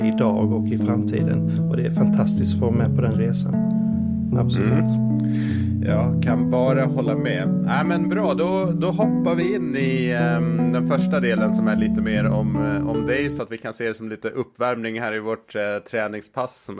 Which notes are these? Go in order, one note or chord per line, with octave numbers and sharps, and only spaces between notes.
A3
G#2
G#2
E3
E3
G#3
F#2
C#3
F#3
A3
E2
B2
A3
D4
F#2
E3
B3
D3
D3
F#3
D4
F#4
E3
B3
F#4
E3
E3
B3
F#3
A3
D2
C#3
D4
A4